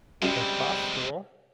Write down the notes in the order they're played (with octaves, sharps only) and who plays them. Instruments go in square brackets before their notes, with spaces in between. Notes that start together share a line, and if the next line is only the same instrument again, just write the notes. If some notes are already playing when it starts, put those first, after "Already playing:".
[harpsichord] F#2 [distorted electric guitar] C3 G#3 [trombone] G3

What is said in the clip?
der Pastor,